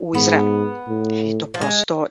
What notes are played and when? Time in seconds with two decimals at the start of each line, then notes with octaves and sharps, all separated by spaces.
0.14 G#2 B3
0.88 A2
1.54 F3
1.61 G#3